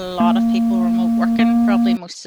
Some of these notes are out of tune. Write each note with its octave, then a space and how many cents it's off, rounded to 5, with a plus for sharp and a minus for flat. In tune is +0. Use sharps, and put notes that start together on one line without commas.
A#3 -20
A#3 +10